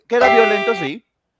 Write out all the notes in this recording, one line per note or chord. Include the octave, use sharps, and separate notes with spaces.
G4 E5 G5 C7